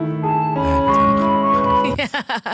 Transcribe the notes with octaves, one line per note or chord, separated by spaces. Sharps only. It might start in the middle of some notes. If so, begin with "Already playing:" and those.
Already playing: D#3 A3 E4
G#4 A5
A5
C#4 B5
B5
G#3 C#6
E4 B5
C#6
B4
B5